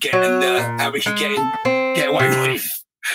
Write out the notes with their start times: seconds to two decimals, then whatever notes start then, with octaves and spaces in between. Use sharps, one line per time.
0.13 F#3
0.57 A#2
1.06 G#3
1.37 A4
1.65 C4
2.19 C3